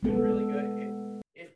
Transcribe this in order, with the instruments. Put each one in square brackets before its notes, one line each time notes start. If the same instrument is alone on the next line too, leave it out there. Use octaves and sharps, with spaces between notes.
[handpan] G#3 B3 A4